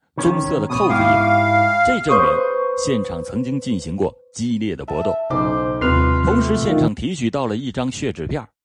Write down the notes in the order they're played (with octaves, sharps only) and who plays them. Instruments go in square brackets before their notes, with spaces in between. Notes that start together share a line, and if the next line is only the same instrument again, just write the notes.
[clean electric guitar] D#3 C#4
[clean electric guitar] B2 [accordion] D#6
[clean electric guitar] G#2 E4 G4 [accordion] F5
[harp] B4 C5 C#6 D#6
[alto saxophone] E5 [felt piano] A5
[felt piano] B1 D6 [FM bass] C#3 [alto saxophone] C5
[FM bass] D#2 [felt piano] C3 F3 G3 [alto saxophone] B4 [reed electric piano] C6 F6
[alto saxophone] A3
[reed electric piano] D#3 F4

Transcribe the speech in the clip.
棕色的扣子一枚，这证明。现场曾经进行过激烈的搏斗，同时现场提取到了一张血纸片，